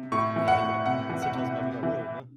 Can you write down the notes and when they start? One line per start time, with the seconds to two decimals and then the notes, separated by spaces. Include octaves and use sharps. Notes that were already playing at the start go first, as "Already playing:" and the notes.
Already playing: C3
0.12 A2 C#6
0.36 E3
0.48 F#5
0.61 A2
0.85 C3 F#5
1.09 E3
1.22 F#5
1.35 C3
1.58 C3
1.83 E3